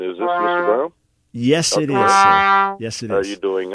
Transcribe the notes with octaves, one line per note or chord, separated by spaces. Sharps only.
F3
G3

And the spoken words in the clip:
Is this Mr. Brown? Yes, Dr. it is, Brown? sir. Yes, it How are you doing?